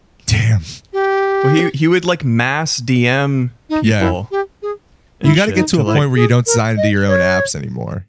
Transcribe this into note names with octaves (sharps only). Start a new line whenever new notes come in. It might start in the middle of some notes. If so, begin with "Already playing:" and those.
G4
D#4
E4
G4
G#4
E4
D#4
E4
G#4
A#4
D#5
C#5